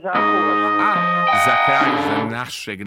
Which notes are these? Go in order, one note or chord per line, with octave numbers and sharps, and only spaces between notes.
C#2 G#2 D#5
F3
F#5 G5
C#3 D4